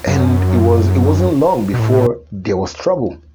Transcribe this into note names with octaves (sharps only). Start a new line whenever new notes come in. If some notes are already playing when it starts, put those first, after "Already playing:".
F#2
B2
A2